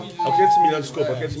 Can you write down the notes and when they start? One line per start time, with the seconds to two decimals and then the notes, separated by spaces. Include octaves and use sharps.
0.19 A5
0.31 G#5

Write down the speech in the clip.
milhões. É o 500 milhões, desculpa, É, 500 isso.